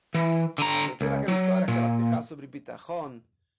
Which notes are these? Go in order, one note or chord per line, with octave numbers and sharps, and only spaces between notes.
E3
D3 A#5
C#2
F#3
A#2